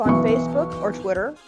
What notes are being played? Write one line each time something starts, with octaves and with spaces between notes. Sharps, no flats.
B1 E3 C#6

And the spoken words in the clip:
on Facebook or Twitter